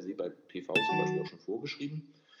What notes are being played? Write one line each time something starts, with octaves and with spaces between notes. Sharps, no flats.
A5
D#3 F#3 F#4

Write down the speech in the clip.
se bei PV zum Beispiel auch schon vorgeschrieben.